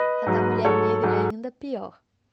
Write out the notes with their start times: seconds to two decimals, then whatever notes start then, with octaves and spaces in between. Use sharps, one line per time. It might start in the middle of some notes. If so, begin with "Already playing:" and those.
Already playing: B4 D#5
0.26 G#2 F#3
0.65 G#2 F#3 A4 C#5
1.03 G#2 F#3